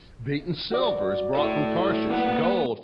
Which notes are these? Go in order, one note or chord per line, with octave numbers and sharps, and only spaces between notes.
F#4 D5
E4 A4
A#3 B4 F#5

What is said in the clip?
Beaten silver is brought from Tarshish, gold